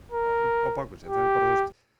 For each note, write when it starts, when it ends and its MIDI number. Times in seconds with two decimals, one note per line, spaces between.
0.11 0.82 70
1.06 1.66 67